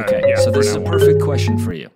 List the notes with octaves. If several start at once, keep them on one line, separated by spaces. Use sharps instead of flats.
G3 C5
G2 C#5
G2 C5
A#3 G#4
G3
G2
G4
D#3 G#4
G2
G2
A#3